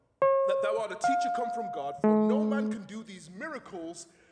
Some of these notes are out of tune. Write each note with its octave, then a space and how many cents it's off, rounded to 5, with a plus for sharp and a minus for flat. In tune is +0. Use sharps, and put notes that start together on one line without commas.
C#5 -40
F5 +20
A3 -45